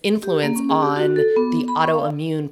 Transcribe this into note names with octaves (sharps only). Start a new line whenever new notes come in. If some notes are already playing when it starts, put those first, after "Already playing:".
G4
A#3
C#4
G#4
G4
F#4
A4
B3
B5
C#6
F5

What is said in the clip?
influence on the autoimmune